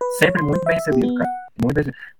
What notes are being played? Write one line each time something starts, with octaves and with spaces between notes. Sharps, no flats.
B4
C#5
C6
C5
E5
G4
B3
F#5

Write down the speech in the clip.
Sempre muito bem recebido, cara. Muito bem recebido.